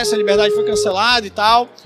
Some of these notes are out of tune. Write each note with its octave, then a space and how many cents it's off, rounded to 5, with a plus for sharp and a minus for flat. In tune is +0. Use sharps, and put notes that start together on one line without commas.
G#4 +10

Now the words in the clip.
Essa liberdade foi cancelada e tal.